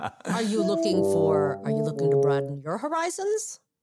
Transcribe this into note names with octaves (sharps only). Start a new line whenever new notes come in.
E4
G2
A3
C#3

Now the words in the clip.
Are you looking for, are you looking to broaden your horizons?